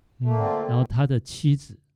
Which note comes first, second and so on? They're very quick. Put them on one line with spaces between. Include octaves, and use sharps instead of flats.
A3 A#3 D3 C4 F4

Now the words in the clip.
嗯，然后他的妻子